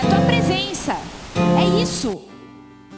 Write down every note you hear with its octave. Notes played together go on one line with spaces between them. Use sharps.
F#2 C#3 E3 A3 C4
D2 C#3 F3 G#3